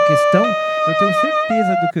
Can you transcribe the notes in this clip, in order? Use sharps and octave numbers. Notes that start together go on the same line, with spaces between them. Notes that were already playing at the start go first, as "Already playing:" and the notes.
Already playing: D5
D#5
F5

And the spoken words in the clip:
questão, eu tenho certeza do que